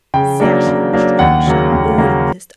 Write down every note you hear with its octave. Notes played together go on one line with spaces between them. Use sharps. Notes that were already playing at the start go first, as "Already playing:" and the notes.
C#3 G5
F#3 A#3 D4
C#3
F#3 A#3 D4
D#2 F#5
C#3 F#3 A#3
D#2
C#3 F#3 A#3